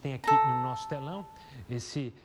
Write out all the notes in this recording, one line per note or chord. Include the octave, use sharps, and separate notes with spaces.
A4 A#5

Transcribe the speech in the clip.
tem aqui no nosso telão, esse